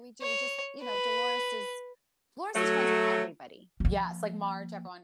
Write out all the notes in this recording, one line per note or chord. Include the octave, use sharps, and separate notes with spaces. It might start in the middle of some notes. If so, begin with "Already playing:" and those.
C#5
B4
F#3 A3
F3 A#3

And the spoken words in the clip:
We do. We just, you know, Dolores is Dolores is friends with everybody. Yes, like Marge, everyone.